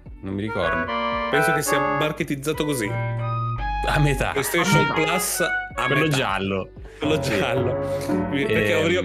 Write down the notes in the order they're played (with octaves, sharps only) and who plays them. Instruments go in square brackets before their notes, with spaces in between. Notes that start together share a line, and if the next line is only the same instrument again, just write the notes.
[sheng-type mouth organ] A#4
E4 B4 C#5
A#3 D5 B5 C6
A4 B4 E5 G5 A5
D4 G#4 C#5
[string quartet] B4
[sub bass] A#2 [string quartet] G3
[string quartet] D#6
[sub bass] G1 [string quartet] G#5
[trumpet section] A#4
G#4
F#5
C#5
[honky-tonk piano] F1 [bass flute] C#5
[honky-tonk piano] C4
G1 C#2
G2 F#3 A3
[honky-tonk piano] A3 [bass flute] A4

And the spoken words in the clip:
Non mi ricordo. Penso che sia marketizzato così. A metà. PlayStation metà. Plus a quello metà. giallo. quello Sì. giallo perché Ehm.